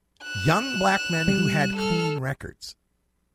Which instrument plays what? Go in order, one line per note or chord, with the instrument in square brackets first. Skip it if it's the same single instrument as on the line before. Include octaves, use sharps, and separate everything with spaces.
[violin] F#6 E7
[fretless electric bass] G3
[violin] A4 F6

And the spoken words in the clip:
young black men who had clean records.